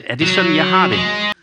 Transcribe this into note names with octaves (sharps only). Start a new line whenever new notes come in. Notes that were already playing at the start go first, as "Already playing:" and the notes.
F#3
G#3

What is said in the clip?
Er det sådan, jeg har det?